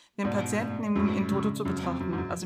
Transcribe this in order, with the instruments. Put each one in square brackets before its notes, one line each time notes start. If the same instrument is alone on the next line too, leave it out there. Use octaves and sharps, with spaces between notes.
[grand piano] G#2 B2 [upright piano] D5
[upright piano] A3
[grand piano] F#2 A2 [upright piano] G#3
[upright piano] C#3
[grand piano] F#2 [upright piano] F#3
[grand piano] F2
[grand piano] F#2 [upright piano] F#3
[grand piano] G#2
F#2